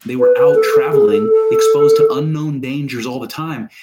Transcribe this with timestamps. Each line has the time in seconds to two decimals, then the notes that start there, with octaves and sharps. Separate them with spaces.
0.20 B4
0.37 B4
0.55 A4
0.74 A4
0.93 G#4
1.10 A4
1.30 A4